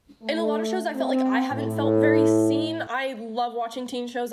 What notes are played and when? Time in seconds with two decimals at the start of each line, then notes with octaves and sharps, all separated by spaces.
0.23 A3
0.95 C4
1.52 A2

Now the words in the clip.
in a lot of shows i felt like i haven't felt very seen. I love watching teen shows.